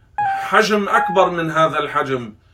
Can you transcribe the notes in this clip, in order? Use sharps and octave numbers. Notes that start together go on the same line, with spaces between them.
G#5
G5
G#5